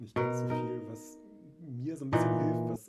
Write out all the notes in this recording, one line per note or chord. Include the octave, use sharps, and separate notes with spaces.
B2 A#4
D#4 A#4
A#2 E3 D#4 F#5